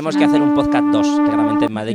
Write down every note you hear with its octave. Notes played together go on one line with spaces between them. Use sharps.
D4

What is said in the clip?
Tenemos que hacer un podcast 2, claramente en Madrid.